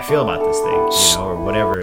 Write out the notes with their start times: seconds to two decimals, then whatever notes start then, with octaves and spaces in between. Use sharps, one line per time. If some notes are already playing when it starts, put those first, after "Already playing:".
Already playing: B3 D5
0.08 A3 D4
0.40 A4
0.63 B4
0.72 G3 B3 E4 A4
1.35 A3 E4 B4
1.46 D5
1.57 E5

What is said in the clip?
feel about this thing you know or whatever